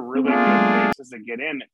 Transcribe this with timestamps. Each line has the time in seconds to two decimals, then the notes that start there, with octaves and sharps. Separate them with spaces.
0.15 C4
0.24 A3 B3 D4 F4 G#4
0.36 A#3
0.47 G#3
0.57 F#3